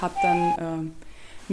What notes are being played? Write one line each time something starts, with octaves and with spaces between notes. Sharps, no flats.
G5
G#5